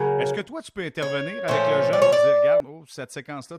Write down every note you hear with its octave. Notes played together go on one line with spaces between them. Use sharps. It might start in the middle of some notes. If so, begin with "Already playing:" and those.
Already playing: C#3 F#3 A#3
C#5
A#2 F3 A3 C#4
D5
C#5
D5